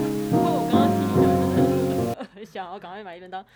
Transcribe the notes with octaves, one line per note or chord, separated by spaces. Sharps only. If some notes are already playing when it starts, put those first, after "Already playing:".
Already playing: C#3 G#3 D#4 G#4
C#3 F3 A#3 D#4 F#4
G#2 F#3 C#4 F4
F#2 C#3 F#3 C4 F4
C#3 F#3 C4
A#2